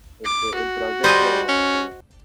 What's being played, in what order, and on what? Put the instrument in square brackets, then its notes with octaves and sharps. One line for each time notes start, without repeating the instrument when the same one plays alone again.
[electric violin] D6
F#4
[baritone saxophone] G3 [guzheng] C5 D#5 G#5
[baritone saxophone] C#4